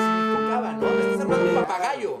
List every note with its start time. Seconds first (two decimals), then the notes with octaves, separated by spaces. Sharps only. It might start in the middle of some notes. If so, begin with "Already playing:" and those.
Already playing: A3 A4
0.35 A3
0.81 G3 A#4
1.28 F3 A#4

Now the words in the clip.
significaba, ¿no? Me estás armando un papagayo.